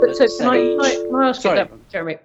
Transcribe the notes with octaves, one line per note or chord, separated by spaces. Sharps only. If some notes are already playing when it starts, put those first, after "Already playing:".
Already playing: F4 A4 D5 C#6
F4 A4 D5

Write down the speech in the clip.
But so can, I, can, I, can I ask sorry, you that, Jeremy?